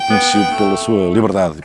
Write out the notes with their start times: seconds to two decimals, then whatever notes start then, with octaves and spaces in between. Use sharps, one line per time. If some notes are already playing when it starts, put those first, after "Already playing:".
Already playing: G5
0.10 B3
0.31 B3
0.51 A3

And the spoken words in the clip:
conhecido pela sua liberdade,